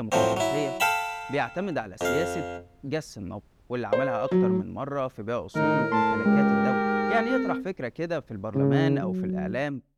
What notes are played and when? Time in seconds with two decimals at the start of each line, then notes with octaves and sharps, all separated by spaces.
0.12 A2 F3 F#3 C4
0.37 F#3 E4
0.80 A4 F5 G5 A5 B5
2.01 F2 F5
3.93 C5
4.31 F#3
5.55 A2 D#3 D#4 A#4
5.92 A5 C6
6.26 C#2 G#3 G4
6.84 G#2
7.29 C4
8.55 C#3
9.02 F#3